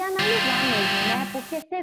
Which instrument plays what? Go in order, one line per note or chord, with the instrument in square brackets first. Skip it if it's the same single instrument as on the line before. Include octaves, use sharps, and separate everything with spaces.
[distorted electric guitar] G3 F4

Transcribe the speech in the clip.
analisar mesmo, né? Porque você